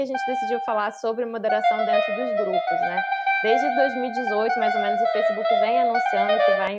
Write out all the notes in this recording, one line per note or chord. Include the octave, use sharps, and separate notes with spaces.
G5
F#5
F5
E5
D#5
E5
F5
F#5
G5
G5
G5
G5
F5
F#5
G5
G5
G5
F#5
F5
F#5
F5
E5
D#5
E5
E5
F5
F#5
G5
F5
D#5
D5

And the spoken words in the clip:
a gente decidiu falar sobre moderação dentro dos grupos, né? Desde 2018, mais ou menos, o Facebook vem anunciando que vai